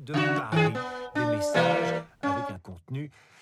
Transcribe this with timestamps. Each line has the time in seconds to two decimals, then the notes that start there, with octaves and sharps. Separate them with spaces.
0.14 C#3 F#4
0.52 D#3 G#4
0.75 B3
1.15 D4
1.54 E3 G3 A#3
2.23 C#4